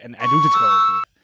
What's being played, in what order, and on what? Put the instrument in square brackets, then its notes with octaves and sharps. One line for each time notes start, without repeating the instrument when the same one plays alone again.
[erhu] C#6
[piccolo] E6